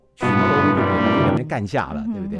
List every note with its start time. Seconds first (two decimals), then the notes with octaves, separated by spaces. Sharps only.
0.22 G2 B2 B3
0.40 F#2 A2
0.58 G2
0.77 F#2 G3
0.91 G2
1.04 F#2 A2
1.12 C3
1.18 B2 D3